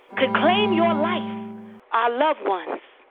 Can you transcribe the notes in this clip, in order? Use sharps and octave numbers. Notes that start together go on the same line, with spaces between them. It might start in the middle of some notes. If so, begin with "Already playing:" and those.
A2 G3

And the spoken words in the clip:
could claim your life, our loved ones,